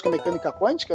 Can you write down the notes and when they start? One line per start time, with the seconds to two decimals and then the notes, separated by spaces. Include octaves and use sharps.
0.05 B4
0.12 A4
0.19 F#5
0.25 A#4
0.32 E5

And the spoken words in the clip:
com a mecânica quântica,